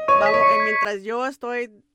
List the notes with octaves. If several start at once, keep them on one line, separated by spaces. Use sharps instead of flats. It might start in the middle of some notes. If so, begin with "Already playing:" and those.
Already playing: D#5
C#5 C#6
D#5
B6
C#5
C#7
G#6